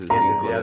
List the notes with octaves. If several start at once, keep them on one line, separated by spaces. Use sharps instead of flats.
A#5